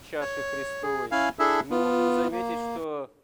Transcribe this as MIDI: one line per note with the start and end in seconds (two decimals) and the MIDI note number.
0.21 0.83 73
0.83 1.06 68
1.11 1.29 61
1.11 1.29 64
1.11 1.29 77
1.11 1.29 80
1.39 1.60 62
1.39 1.60 64
1.39 1.60 68
1.39 1.60 69
1.39 1.60 76
1.71 2.28 59
1.71 2.28 65
2.32 2.76 58